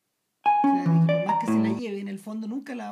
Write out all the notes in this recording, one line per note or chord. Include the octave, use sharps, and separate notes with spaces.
G#5
C#4
E3
D5
A#5
A2